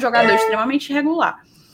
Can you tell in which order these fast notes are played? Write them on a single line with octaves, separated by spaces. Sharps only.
C#5 E5 A4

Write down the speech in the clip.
jogador extremamente regular.